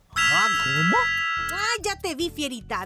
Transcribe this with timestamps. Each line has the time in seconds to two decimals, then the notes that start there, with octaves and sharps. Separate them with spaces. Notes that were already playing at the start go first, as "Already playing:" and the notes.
0.16 E6 F6 G#6 B6 E7 F7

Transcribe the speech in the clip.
Ah, ¿cómo? Ay, ya te vi, fierita.